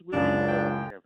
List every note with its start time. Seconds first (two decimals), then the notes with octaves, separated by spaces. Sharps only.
0.13 F#1 C#2 F#2 D4 F5
0.48 G5